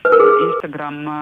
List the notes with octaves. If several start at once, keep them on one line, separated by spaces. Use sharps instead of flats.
B4
A#4
G#4